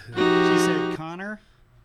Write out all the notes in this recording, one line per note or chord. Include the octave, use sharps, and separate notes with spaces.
F3 D#4 F#4 G4